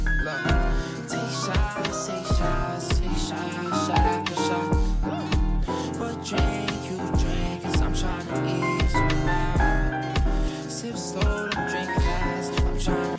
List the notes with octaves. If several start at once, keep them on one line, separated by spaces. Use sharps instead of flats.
G#6
G6
F#6
C2 C3 E3 F5 F6
C2 C3 E3 F5 F6
C#6
D5 D6
C2 C3 E3 D5 D6
D#5 D#6
E5 E6
D#5 D#6
C2 C3 E3 D#5 D#6
G2 D#3
E6
G2 D#3 D#5 D#6
G#5
A4 A5
G2 D#3 A#4 A#5
G2 D#3
F2 C3 D#3 B4 B5
E6
F2 C3 D#3 F5 F6
F2 C3 D#3
F2 C3 D#3
C2 C3 D#3
C6 C7
C2 C3 D#3 B5 B6
A5 A6
C2 C3 D#3 G#5 G#6
G5 G6
C2 C3 D#3
E2 C#3 F3
F6
F#6
G6
E2 C#3 F3 G#5 G#6
G#6
A5 A6
A#5 A#6
B5 B6
E2 C#3 F3 B5 B6
E2 C#3 F3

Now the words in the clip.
Look, take shots, take shots, take shots, shot after shot. What drink you drink? Cause I'm trying to ease your mind. Sip slow, don't drink fast. I'm trying